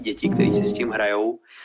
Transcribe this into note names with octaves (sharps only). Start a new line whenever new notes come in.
G3
A#2
G3
G#2
G#3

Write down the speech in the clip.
děti, kteří si s tím hrajou